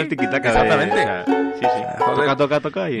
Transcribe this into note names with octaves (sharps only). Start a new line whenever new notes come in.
C#4 F#4 C#5
B4 F#5 A5
A4 C#5 G#5
C#4 F#4 A4
B4 D#5 F#5 A5
A4 C#5 F#5 B5